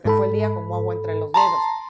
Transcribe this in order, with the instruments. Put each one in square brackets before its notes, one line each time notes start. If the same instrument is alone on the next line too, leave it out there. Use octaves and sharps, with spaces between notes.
[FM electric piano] G#2 A4 B5
[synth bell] A5 A#5 C6